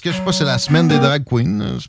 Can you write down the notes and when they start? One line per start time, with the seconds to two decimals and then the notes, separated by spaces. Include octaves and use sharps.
0.10 F#3
0.68 B3
0.89 G3 A#3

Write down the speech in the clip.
que je sais pas, c'est la semaine des drag queens.